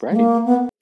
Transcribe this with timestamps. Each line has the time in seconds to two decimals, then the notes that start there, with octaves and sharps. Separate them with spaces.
0.11 G#3
0.16 A#3
0.46 B3